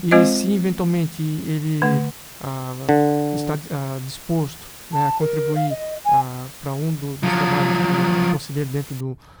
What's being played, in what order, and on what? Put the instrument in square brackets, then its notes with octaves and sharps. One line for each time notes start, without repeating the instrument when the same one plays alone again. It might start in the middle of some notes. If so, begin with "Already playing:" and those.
[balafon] G#3 C4 F4 C5 D#5
D3 A3
[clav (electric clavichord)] D3
[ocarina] A5
A#4
F5
D#5
G#5
[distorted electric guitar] F3 F#3